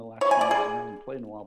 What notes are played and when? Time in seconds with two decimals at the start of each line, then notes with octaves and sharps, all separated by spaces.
0.21 C#5
0.31 G#5
0.41 D5
0.51 G#4